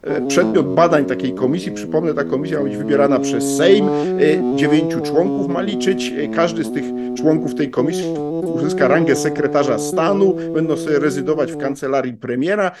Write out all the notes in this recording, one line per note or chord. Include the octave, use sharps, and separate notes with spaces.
D3
B2
C#3
A2
G#2
F#2
E2
F#2
G#2
F#2
G#2
E2
E2
E2
F#2
G#2
A2
C#3
D3
F#3
B2
C#3
D3
E3
D3
C#3
C#3
B2
A2
B2
B2
A2
A2
A2
B2
B2
C#3
B2
E3
F#3
E3
D3
E3
F#3
E3
F#3
F#3
D3
E3
D3
D3
D3
D3
F#3
E3
D3
E3
E3
F#3
E3
D3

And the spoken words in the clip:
przedmiot badań takiej komisji, przypomnę, ta komisja ma być wybierana przez Sejm, dziewięciu członków ma liczyć, każdy z tych członków tej komisji uzyska rangę sekretarza stanu, będą sobie rezydować w kancelarii premiera.